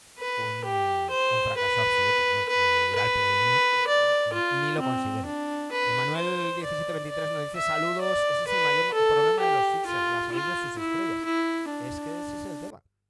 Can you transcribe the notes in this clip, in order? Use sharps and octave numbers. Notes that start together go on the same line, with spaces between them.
B4
G4
C5
B4
B4
B4
D5
F4
C4
D4
B4
C5
D5
D5
E5
D5
B4
A4
G4
F4
F4
E4
E4
D4